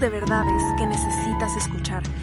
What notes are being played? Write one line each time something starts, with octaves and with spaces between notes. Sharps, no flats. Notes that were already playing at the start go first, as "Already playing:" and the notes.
D2 C#3 E3 G3 B5
A#5
A5
G#5
A5
B5